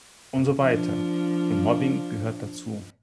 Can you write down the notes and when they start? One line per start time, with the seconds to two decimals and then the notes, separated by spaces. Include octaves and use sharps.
0.56 F3 D4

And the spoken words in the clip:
und so weiter. Und Mobbing gehört dazu